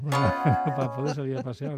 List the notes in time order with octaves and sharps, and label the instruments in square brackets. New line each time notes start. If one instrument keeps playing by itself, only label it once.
[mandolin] B3 F4 F#5 [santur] C#4 D#5 B5